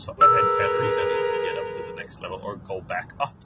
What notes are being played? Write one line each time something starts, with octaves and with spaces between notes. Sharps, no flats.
G#4 A#4 B4 E6